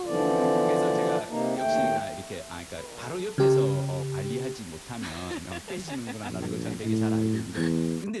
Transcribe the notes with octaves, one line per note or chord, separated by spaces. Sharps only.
D3 E3 F3 D5
C3 A#3 D#4
D#2 A3 G5
C#3 G4
A#1
A2
E2